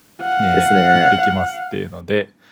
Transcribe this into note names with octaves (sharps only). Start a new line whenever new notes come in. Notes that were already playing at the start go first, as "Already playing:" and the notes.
F5 F#5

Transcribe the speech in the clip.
えーですね。行ってきますっていうので